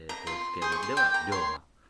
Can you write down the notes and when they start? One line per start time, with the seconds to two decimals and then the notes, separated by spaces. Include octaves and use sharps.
0.09 A#5
0.27 F4 C6
0.62 G#4 C5 C6
0.72 C#6
0.83 C6
0.97 G4 G5
1.14 A#5
1.32 A#4 C#5 C6